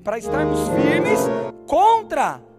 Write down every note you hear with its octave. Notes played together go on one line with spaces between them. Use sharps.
D#2 G#3 A#3 G#4
A2 D#3 F3 D4
C3 A3 A#3 C#4 G#4 B4
A3 A#4 C#5